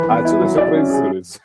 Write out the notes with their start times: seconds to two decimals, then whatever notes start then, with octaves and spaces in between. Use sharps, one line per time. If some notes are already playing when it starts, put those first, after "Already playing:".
Already playing: E3 B4
0.09 B3
0.25 E4
0.41 F#3
0.58 D5
0.74 C#4
0.90 G#4